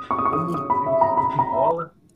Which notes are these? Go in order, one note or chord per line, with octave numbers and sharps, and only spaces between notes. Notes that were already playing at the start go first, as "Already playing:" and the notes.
Already playing: D#6
C#6
D#6
C#6
D#6
D#6
B5
E5
A#5
B5
A#5
E5